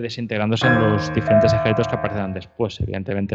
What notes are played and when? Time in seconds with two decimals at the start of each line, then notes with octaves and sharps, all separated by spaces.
0.61 D#2 C5 G#6
1.27 E5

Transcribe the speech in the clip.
desintegrándose en los diferentes ejércitos que aparecerán después, evidentemente